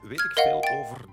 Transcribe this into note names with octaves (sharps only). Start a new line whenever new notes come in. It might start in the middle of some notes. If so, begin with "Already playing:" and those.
F6 G#6
A#4 D#5 F5 F#5
G5 A6